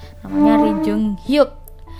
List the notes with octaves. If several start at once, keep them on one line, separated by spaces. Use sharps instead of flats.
D4
D#4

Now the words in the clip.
namanya Ri Jung Hyuk